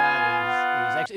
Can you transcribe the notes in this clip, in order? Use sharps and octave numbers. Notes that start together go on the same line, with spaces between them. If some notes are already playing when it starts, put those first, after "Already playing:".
Already playing: B3 F4 G#5
F#5